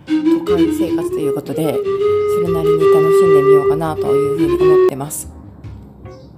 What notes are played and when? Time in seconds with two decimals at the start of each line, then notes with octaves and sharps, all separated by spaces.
0.09 D#4
0.25 E4
0.47 G#4
0.57 E4
0.67 D#4
0.78 E4
0.88 E4
0.99 F4
1.10 F#4
1.20 G#4
1.52 A#4
1.63 A4
1.72 G#4
1.84 G4
1.99 G#4
2.46 G4
2.63 G#4
2.79 G4
3.96 G4
4.05 G#4
4.37 E4
4.48 F4
4.58 F#4